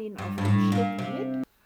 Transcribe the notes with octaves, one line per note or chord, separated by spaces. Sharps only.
G2
G2
A2
A#2
C3